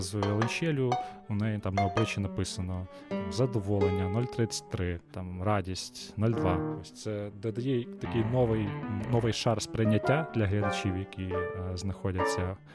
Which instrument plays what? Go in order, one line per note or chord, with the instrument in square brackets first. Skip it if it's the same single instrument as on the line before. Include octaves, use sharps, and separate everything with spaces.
[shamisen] A3
F#3
F#5
F5
D#5
[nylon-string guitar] G3
G#4
[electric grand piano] A#2 D#3
[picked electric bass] F2
F#1
C#2
G1
D3
B3
D1
G#1
[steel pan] D#5
F#4 A4 D#5 F5 B5
G4 G#4 C5 D5 F5 G5
A4 D5
C#4 A4 D5 A#5 B5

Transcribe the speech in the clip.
з віолончелю, у неї там на обличчі написано там задоволення 0,33, там радість. 0,2. Ось це додає такий новий новий шар сприйняття для глядачів, які е, знаходяться